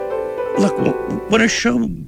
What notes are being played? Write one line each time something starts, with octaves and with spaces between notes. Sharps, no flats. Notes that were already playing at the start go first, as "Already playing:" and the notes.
Already playing: G4 B4 C5 D5
A4 C5
B4
A4
G4 B4
G4
F#4 A4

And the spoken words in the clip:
Look, when a show